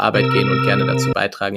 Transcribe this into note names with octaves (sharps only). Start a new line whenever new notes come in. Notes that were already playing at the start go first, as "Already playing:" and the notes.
C3 A#4 E6